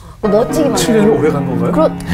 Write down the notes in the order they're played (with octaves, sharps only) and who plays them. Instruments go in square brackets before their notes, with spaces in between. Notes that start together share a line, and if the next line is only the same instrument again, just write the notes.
[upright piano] D2 D#5
C3 D#3 F#3
D#2 B4
D3 F#3 A#4
F2
C#3 F3
C#2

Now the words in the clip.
뭐 멋지기만 7년이면 해요. 오래 간 건가요? 그렇,